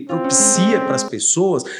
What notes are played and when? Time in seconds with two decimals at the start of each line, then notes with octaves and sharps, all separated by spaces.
0.09 C4 F4
0.24 C#4
0.40 G#3
0.55 G#3
0.71 C#4
0.87 G#3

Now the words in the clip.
propicia para as pessoas